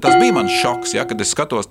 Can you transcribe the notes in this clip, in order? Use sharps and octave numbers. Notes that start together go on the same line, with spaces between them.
F4 F#5